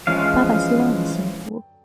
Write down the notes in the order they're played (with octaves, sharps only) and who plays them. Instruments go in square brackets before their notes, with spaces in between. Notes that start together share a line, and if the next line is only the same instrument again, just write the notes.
[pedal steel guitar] E3 F3 G#3 C#4 F5